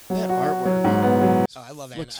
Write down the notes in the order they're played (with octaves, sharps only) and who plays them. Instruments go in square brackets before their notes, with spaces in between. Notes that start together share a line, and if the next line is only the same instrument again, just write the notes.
[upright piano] F#3
F#4
F#4
F#3
G#2
B3
F#3